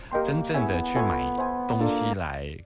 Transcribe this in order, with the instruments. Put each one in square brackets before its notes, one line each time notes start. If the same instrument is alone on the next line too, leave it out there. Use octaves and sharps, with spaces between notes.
[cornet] A#3 [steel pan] G4 A#4 D#5 G5 C6
[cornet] B3 [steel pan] E4 G#4 C#5 E5 G#5
[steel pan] F4 A4 C#5 E5 G#5
C5 E5 G#5
[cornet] A#3 [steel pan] D4 F4 A4 D5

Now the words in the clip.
真正的去买东西来